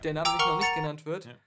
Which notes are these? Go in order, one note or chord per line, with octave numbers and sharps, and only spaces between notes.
G5 A#5 D6 E6 D7
A#4 F#5 A#5 C#6 F6
F#5 A#5 A6 C#7 F7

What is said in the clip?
der namentlich noch nicht genannt wird, Ja.